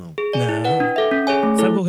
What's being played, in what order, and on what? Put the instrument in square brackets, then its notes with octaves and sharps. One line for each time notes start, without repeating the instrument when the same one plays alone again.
[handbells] G#4
D5 G#5
E4
B4 F#5
D4
A4 E5
C#4
G#4 C#5 G#5
A3
E4 A4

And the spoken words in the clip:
não? Não. Sabe qual